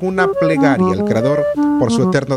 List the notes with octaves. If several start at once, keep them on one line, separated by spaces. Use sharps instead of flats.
G4
C#5
C#4
F#3
G#3
D5
D4
A#3
F#3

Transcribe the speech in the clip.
una plegaria al Creador por su eterno